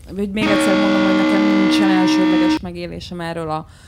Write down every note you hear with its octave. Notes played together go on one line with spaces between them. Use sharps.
D#4 C#5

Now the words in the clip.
hogy még egyszer mondom, hogy nekem nincsen elsődleges megélésem erről a